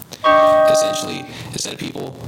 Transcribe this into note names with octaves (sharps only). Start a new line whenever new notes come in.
D4 G4 D#5 C#6